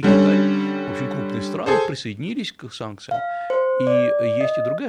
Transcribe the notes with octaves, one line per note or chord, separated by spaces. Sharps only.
D3 G3 C#4
G#4 A4 C5
F5
C5
D5
D#5